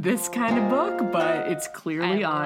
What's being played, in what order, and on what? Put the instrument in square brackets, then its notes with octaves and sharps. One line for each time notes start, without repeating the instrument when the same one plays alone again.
[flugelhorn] F3
[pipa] C3 G#3 [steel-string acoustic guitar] A#3 F4 C5 [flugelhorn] F5
[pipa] D#5 F#5